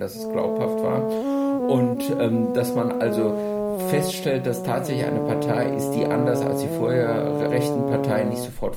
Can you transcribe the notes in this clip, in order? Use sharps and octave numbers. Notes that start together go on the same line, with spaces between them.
A3
C#4
B3
C#4
B3
G#3
F#3
F#3
D3
C#3
D3
C#3
E3
D3
C#3
B2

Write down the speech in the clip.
dass es glaubhaft war. Und ähm, dass man also feststellt, dass tatsächlich eine Partei ist, die anders als die vorher rechten Parteien nicht sofort